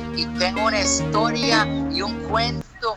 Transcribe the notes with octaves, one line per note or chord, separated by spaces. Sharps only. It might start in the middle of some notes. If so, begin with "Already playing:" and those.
Already playing: D#2 A#3 A#4
A#3
A#3
C#4 C5
D#2
C#5
D#3
D#4
A#3
D#3 C#4
D#4
D#2 C#4
D#2
A#3
D#2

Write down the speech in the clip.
Y tengo una historia y un cuento